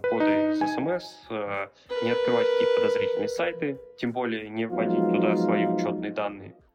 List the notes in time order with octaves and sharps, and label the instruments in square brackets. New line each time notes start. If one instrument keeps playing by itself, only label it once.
[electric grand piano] B4
D#4
G#5
[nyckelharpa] A#4 B4
[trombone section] F3 F#3 G#3 B3 D#4 F4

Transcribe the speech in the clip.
коды из СМС, э, не открывать какие-то подозрительные сайты, тем более не вводить туда свои учетные данные,